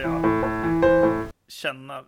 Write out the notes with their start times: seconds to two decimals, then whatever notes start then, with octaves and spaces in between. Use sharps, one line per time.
0.04 E3
0.24 A2
0.43 A2
0.63 E3
0.82 E3 C5
1.03 A2